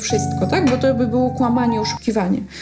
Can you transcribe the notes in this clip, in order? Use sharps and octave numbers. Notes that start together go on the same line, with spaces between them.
F#2 C#3 E3 A3 C#4 F#5
G5
A5
A#5
A#5